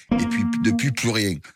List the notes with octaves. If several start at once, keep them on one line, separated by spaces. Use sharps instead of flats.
A#3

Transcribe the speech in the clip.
et puis depuis plus rien.